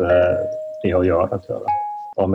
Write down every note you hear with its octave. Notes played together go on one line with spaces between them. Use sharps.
D#5
G#5